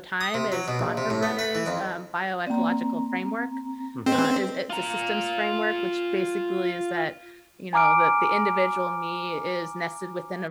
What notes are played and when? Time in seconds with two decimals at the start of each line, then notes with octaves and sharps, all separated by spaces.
0.21 D#6
0.34 C3
0.52 F#3
0.68 B2
0.79 A#1
0.97 C3
1.10 A2
1.23 B3
1.39 B4
1.55 E3
1.67 F2
2.47 A#3 C4 D5 A#5
4.06 C4 G#4 B4 D#5
4.70 F4 A#5
7.73 G#5 A#5 D6 F6 D7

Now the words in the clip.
time is Bronfenbrenner's um, bioecological framework. Mm-hmm. Uh, is it's a systems framework, which basically is that you know the the individual me is nested within a